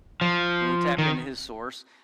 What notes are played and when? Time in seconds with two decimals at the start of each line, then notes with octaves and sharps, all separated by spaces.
0.21 F3
0.98 D#3